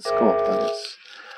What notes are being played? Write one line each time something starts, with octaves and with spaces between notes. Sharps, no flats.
G#4 A#4 C5 E5 G5 D6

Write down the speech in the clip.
skapades.